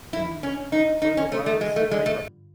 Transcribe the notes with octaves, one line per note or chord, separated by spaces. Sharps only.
E4
C#4
D#4
D#4
C#4
A3
A3
G#3
A3
G#3
A3